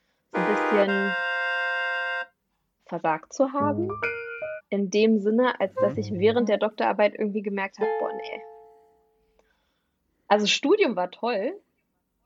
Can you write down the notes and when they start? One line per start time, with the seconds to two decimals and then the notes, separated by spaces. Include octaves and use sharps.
0.34 D#4 F4 G4 G#4 A#4 B4
0.88 C5 F5 A#5
3.60 G#2 G#3
3.90 D6
4.02 A#4 F6 F#6 C7 D7 D#7
4.42 D#5
5.77 C5
5.94 G#2
6.14 G#2
6.38 G#3
7.81 A4 F5 G#5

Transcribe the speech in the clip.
so ein bisschen versagt zu haben in dem Sinne, als dass mhm. ich während der Doktorarbeit irgendwie gemerkt habe, boah, nee. Also Studium war toll.